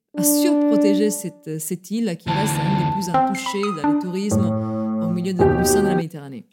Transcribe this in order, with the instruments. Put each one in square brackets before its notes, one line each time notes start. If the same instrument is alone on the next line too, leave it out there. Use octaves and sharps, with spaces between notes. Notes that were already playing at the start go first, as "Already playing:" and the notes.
[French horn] D4
[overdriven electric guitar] D2 E3 [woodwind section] A5
[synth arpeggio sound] C4
C7
B5
D#6
D4
[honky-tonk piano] A2
D#2 B2 G4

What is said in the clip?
à surprotéger cette, cette île qui reste une des plus intouchées dans le tourisme au milieu du sein de la Méditerranée.